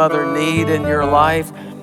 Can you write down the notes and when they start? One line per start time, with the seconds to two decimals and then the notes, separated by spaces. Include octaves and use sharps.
0.09 E3
0.57 G#2 G3 A3
0.83 F2 D4
1.00 F#1 C#3